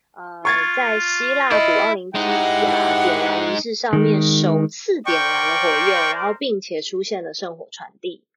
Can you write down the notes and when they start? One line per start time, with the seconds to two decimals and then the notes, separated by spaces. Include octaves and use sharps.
0.45 F4 C#6 G#6 A6
1.51 E4 D#5
2.15 G#3 D#4 E4 G4 F#5
3.93 D#3 G#3
5.06 A#4 C5 D5 G5 C#6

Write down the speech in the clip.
呃，在希腊古奥林匹亚点燃仪式上面首次点燃了火焰，然后并且出现了圣火传递。